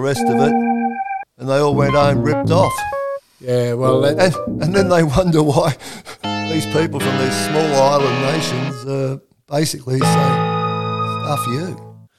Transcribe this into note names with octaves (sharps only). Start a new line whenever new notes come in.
A#3 G5
C2
C6
B1
A#2
C#4
A1
C6
G#5
C#5
A#2 A#3 B3 D#4 G4
B4 C5 D5 D6
B1 A2
G#1 F2 C5 C#5 F6 F7
G#2 A4 F5
E3 G3 D#4 G#4 F5
E2 B3 D#4 G#4 C#5 D5
A2 E3 A4 B4 G#5 D#6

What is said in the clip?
rest of it, and they all went home ripped off. Yeah, well, that, And, and then they wonder why these people from these small island nations uh, basically say, stuff you.